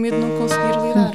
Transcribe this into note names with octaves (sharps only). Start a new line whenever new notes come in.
D#3
D#4